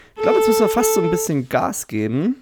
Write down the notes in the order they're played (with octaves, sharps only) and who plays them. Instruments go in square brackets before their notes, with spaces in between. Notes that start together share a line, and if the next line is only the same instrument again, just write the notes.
[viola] A4
A4